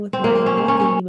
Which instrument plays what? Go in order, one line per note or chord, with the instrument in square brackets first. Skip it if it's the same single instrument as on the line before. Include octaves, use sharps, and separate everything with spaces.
[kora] C4
A#3
C4
C#4
C4
C#4
C#4